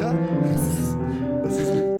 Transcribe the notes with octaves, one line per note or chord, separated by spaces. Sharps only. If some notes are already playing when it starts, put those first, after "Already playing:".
Already playing: E3
F3
D3
E2
B2
C3
D4
G3
G3